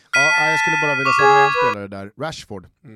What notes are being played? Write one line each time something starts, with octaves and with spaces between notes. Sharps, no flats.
F6 B6 D#7
A5
C#6 D6
G#4 G#6
B4